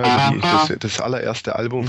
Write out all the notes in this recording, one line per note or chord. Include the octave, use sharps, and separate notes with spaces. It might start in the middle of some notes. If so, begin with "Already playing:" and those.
B2
C#3
F3
D#3